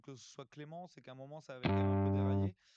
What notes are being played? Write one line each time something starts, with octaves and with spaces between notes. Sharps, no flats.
D2 G2